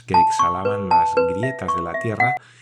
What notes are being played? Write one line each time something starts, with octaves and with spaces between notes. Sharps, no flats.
A5
C#6
B4
A5
B4
E5
C#6
E5
F#5